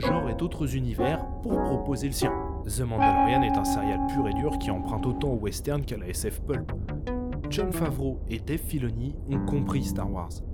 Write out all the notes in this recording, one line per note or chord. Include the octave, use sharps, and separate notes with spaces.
E3 A#3 C4 B4 C#5
C4 C#4 F#4
F#3 G#3 B3 C#4 D#4
C#4 E4 F#4 G4
C#4 G5 G#5
D#2
G1
D2
B3
D2
D3
F#3
E3
D#2
A#1 G2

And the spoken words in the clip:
genres et d'autres univers pour proposer le sien. The Mandalorian est un serial pur et dur qui emprunte autant au western qu'à la SF pulp. John Favreau et Dave Filoni ont compris Star Wars.